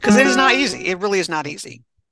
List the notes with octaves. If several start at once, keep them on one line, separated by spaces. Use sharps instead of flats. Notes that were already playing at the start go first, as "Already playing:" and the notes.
G#4
G#3
G#4
C#5
F#4